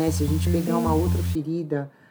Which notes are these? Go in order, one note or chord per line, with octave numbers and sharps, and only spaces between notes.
F2
F2
F3
A#3
F2
F2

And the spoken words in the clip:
né? Se a gente pegar uma outra ferida